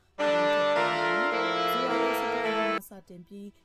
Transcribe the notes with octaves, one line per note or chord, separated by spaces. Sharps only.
D3 G3 D4
A3 D4 F4 A#4
A2 F3 A#3 E4
A2 E3 A#3
E3 A3 E4 A4